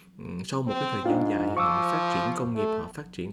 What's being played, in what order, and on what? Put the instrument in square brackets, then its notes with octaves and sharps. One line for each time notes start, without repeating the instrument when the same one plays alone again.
[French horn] C4
[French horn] G#2 [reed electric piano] D4 F4
[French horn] F3 [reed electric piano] C#6 D6 E6
[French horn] A3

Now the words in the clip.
ừ, sau một cái thời gian dài họ phát triển công nghiệp họ phát triển